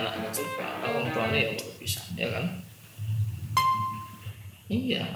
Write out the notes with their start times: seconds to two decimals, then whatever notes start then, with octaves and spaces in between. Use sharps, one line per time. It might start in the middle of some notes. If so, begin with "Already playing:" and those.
0.16 A2
0.37 C5
0.59 B1
0.84 A#3
1.06 D#3
1.20 A3
3.57 C6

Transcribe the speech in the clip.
anaknya juga. Karena orang tuanya yang baru bisa ya kan? Iya